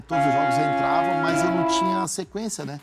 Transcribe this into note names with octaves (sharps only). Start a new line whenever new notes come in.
C#4 F4 F5
E4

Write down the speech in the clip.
Todos os jogos entrava, mas eu não tinha sequência, né?